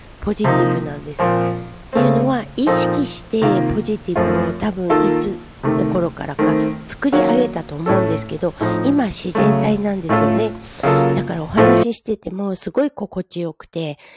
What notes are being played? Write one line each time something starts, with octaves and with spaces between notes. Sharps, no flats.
C3 F3 A#3 D#4
A#2 F3 C4
C#3 A3 C4
A#2 F3 C4 D#4 A4
C3 D#3 A#3 F4
F#2 F3 A3 C4 F4
D#3 A#3 F4 A4
C3 D#3 A3
D#3 A3 C4
D#3 F#3 A#3 C#4 F#4
A2 A3 C#4 A4
A2 F3 C4 D#4
C#3 F#3 A3
A2 A3 C#4 F4 A4
C#3 F#3 A#3 F4 A4
A2 F3 A3 C4 F4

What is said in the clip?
ポジティブなんです。っていうのは、意識してポジティブを多分いつの頃からか作り上げたと思うんですけど、今自然体なんですよね。だからお話ししててもすごい心地よくて、